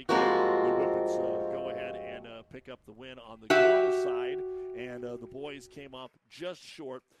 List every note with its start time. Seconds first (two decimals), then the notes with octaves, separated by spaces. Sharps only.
0.09 G2 F3 G#3 A#3 C4 F#4
3.50 F#4 G4 E5